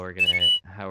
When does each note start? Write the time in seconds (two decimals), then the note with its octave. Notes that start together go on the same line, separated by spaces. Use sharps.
0.20 E7
0.27 F#7
0.33 C#7
0.40 F#7